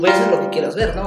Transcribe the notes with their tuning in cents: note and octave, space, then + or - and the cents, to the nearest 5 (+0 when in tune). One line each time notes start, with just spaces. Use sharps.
G3 +0 F4 +0 A#5 +15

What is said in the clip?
ves lo que quieras ver, ¿no?